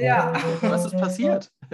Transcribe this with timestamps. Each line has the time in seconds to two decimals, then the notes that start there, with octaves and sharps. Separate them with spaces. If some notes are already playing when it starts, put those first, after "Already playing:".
0.01 C3
0.15 F3
0.22 E3
0.41 E3
0.62 F3
0.92 F#3
1.22 G3